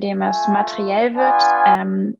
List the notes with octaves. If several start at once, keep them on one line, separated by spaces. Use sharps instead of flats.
A3 F4 G#5
B3 D4 F4 G#5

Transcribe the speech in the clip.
dem es materiell wird, ähm,